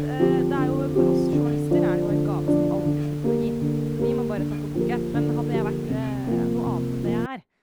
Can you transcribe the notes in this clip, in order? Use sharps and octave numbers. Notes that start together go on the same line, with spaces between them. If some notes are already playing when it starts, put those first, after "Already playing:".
Already playing: D3
F3 C4 G4
D3
F3 C4 G4
D3
F3 D4
D3
F3 D4
D3
A#3 G4 A#4
D3
A#3 G4 A#4
D3
F3 A#3 G4 A#4
D3
F3 A#3 G4 A#4
C3
F3 A#3
C3
F3 A#3